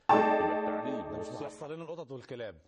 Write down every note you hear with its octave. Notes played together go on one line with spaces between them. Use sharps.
A3 D#4 G#4 D5 G5 A5